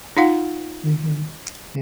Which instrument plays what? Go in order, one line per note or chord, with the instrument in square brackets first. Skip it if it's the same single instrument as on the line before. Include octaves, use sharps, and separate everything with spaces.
[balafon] D#4 F4 F5 F#5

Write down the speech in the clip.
Uhum. É.